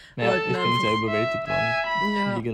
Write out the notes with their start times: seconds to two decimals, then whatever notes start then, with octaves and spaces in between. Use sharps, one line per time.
0.20 A4 A5
0.58 C6
1.08 E5
1.45 E5 G#5
1.86 B5